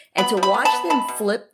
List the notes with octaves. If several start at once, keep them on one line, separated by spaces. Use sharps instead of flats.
B3 B5
F3
B5
B3
A5 B5
B3
G#3 A5 B5
B2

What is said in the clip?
And to watch them flip